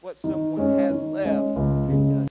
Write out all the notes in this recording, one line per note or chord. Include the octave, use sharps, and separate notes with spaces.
D#3
G#3 C#4
D#3
G#3 C#4
C#2
C#3 G#3